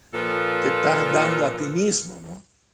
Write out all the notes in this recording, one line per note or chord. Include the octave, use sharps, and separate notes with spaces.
A#2 F3 F4 A4 B4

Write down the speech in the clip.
te estás dando a ti mismo, ¿no?